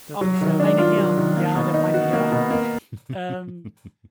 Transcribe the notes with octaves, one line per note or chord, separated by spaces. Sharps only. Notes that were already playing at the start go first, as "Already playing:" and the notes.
F#3
D#3
D4
F4
F#3
D#3
A#3
B2
D#4
F#4
A#3
B2
A#3